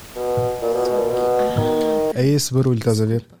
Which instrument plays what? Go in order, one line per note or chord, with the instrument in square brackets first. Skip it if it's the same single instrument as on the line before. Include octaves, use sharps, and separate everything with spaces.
[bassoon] B2
A#2
B2
B2
A#2
B2
D#3